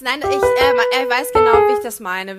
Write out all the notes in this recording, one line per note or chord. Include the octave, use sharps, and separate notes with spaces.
G4
B4
B4
A4
G#4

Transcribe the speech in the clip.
Nein, ich, äh, er weiß genau, wie ich das meine.